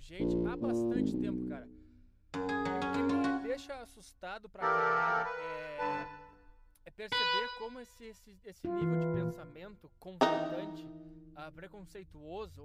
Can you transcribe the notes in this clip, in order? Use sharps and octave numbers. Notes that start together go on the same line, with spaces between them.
A#1
A#2
G#1
B1
F#2
G#4
F#3
C#4
F#2
F4
F#4
E3 A#3 G4 A4 A#4 D5
B4
G2 D3 B4 A5
B4
F4
E3
A#2
D#3 E3 D#4